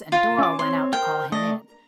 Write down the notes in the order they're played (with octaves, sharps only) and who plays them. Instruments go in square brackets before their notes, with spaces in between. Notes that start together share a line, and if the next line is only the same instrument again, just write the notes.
[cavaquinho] F4
[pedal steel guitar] C#4 D6
[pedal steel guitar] C4 C#5 [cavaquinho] C6
[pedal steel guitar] A#4 C5 [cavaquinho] G5
[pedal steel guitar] A3 D5 [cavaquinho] D#5